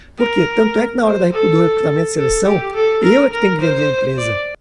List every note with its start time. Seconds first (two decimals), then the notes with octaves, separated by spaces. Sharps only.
0.19 A#4
1.05 C5
1.33 A4
2.18 A4
2.47 G4
2.75 A4
3.04 A#4
3.32 A#4
3.61 C5
4.17 D5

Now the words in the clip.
Por quê? Tanto é que na hora do recrutamento e seleção, eu é que tenho que vender a empresa